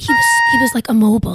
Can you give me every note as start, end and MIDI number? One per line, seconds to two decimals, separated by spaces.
0.09 0.68 82